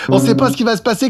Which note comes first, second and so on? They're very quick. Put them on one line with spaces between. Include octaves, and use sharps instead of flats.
C3 C4 C#4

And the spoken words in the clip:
On ne sait pas ce qui va se passer.